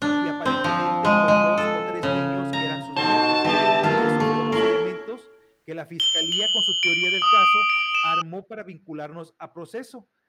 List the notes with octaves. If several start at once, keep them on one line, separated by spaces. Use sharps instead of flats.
D4
C4
F3
G#3
G#3
A4
C#3
A#5
A#2 D#4 F#4 A4 C5 A5
C#3 G3 B3 G4 G#4 E5
D3 A#3 F4 E5 F5
A3
C#4 E4 A#4 C6
G7
F#7
D7
D#6
D7
E7